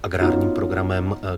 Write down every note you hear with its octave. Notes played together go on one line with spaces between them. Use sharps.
B3 C#4 D#4 F4 F#4